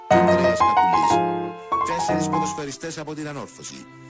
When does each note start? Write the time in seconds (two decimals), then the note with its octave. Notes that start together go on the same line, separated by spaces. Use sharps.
0.11 F#2 F3 D#5 F#5
0.28 D#5
0.44 D#5
0.60 G#5 C6
0.77 F#5 A#5
0.93 G#5 C6
1.03 A#5
1.10 G#2 F3 F5 G#5
1.72 C#6
1.81 C6
1.90 A#5
1.99 G#5
2.08 F#2 D#3 D#5 F#5
2.33 G#5 C6